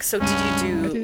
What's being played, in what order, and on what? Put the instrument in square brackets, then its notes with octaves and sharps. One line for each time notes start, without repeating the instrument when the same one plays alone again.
[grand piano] C#2 G2 D#7 [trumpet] C#4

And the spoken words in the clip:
So did you do did.